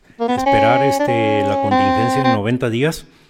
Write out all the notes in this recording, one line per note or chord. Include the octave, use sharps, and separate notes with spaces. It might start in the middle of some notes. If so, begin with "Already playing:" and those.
A#3
B3
C4
C#4
D4
C#4
C4
C4